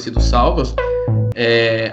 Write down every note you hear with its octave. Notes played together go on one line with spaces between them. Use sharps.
A1
B4
A2